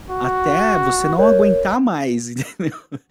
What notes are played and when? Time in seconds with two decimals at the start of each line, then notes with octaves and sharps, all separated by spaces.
0.11 F#4
1.18 A#4 C#5